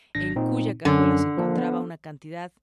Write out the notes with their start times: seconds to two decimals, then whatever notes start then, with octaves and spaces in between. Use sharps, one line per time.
0.15 G#1 D4 A#6
0.36 A#2 C4 D#4
0.85 F#2 D3 C#4
1.38 F3 A#3 D4
1.58 B3